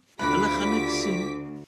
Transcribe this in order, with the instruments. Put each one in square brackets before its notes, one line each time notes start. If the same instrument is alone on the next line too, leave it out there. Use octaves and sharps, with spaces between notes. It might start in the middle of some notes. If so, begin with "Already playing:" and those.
[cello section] D2 [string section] D3 D6 B6 [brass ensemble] F4 G4 [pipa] B4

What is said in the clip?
Hulle gaan net sien